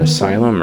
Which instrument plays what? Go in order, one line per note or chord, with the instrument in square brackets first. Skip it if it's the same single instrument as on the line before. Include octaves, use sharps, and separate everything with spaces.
[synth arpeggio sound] D#3 [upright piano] B3
[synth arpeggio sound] G3 [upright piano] A3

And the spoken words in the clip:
asylum